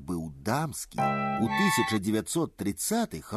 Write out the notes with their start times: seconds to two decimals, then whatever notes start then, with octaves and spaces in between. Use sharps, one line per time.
0.98 C#2 E5 G5
1.49 A5 C#6 B6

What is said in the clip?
быў дамскі. У 1930-х